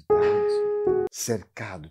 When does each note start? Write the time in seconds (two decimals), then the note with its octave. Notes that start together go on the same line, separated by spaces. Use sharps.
0.10 G#4
0.87 F#4